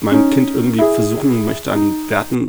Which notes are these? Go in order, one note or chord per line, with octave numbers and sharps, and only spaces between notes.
C#4 D#4
E4 G#4
D#4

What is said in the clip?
meinem Kind irgendwie versuchen möchte an Werten